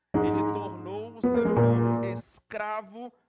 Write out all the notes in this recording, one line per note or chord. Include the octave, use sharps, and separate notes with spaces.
G#2 G#3
B3
A#3
G#3
A#2 A#3